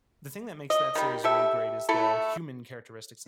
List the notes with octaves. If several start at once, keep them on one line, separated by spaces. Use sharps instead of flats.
D#5
D#3 G3
G4 A4 E5
A3 E4 A4